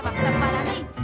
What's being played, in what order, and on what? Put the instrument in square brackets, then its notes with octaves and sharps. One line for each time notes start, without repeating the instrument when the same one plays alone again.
[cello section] D#2 A2 C#3 F#4 C5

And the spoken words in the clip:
basta para mí,